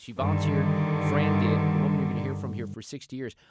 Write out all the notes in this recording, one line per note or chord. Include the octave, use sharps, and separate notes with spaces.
G2 D3 D#3